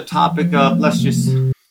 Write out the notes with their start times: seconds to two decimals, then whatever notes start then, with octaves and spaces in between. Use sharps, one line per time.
0.12 F3
0.26 E3
0.40 F3
0.55 A#3
0.69 A3
0.99 C3
1.27 C3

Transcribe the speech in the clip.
topic of, let's just,